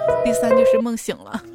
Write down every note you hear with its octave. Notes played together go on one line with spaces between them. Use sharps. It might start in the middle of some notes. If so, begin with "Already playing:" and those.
Already playing: D#5 E5
B4
C5